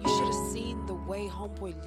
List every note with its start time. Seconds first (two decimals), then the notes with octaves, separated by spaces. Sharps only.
0.04 F#2 C#3 G#3 B5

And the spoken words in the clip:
You should have seen the way Homeboy